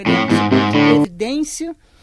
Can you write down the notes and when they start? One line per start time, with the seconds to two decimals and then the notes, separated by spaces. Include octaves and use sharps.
0.06 F2 A2
0.29 E2 G#2
0.51 G#2 C3
0.74 A2 D3